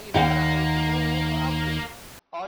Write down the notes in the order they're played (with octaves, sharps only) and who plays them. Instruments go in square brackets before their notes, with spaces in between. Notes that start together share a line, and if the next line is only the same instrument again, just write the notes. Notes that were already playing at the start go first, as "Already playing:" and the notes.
[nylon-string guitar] D#2 F#5 G5 [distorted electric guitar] A#3